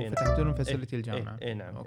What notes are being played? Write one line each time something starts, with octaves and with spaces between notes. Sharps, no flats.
E5
C2 B2 D5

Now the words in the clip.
نعم. وفتحتوا لهم facility الجامعة إي نعم.